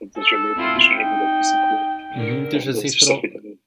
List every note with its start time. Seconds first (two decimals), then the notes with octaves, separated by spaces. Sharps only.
0.18 A4
0.56 C4 E4 F4
0.94 D#4 G5
2.12 D3 A#4